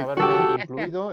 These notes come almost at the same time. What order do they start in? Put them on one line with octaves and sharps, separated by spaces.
F#4 A4 G4